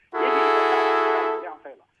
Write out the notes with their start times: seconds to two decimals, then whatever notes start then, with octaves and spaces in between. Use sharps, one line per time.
0.15 E4 F#4 G#4 A4